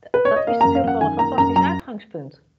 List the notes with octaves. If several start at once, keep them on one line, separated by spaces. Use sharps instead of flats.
B4
C#5
D#5
A#3 F5
F#2 A#5
F5
F#2 F#5
D#3 G#5
A#3 A#5
F#2 A#5
F#3 A#5